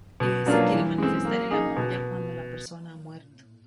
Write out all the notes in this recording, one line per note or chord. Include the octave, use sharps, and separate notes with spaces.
B2
F#3 A#3 D4 F4
E3
G#3 C4
A#3
D#4 G#4
B2